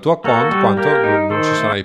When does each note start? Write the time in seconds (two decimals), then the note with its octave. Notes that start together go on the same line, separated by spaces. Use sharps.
0.24 A#3 F#4 A4
0.51 G3
0.77 A#3 G4 A#4
1.04 D#4
1.30 D#3 A4 C5
1.57 A3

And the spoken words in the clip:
tuo account quando non, non ci sarai